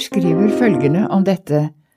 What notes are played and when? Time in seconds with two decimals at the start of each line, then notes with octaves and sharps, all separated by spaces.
0.12 C4
0.23 G4
0.31 D#4
0.36 F4
0.48 D#4
0.60 D4
0.72 F4